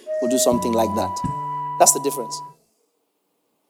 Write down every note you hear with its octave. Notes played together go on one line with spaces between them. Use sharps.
D#5
F#2 B5
D3